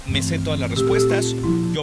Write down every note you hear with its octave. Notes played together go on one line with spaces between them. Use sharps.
G2 E3 A3 C4
A#2 A3 C4 G4
A4
G4
F4
A#2 F3 A#3 E4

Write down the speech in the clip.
me sé todas las respuestas. Yo